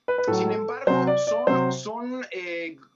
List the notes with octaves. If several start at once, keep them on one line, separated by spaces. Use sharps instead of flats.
B4
B4
A2 F#3 A4
C3 F#3 C5
D5
D5
C3 F#3 C5